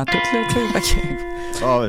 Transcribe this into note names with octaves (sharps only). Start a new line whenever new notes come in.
F4 B4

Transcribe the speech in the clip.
en tout là, tu sais. Oh, je,